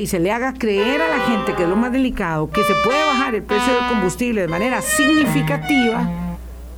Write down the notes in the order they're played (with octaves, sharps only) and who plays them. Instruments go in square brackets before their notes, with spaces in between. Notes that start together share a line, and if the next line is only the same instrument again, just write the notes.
[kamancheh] A4 [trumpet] B4
[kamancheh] C4 G4
[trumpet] G#3
D5
G4
B3
[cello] C5
D#5
D#3
F#5
F3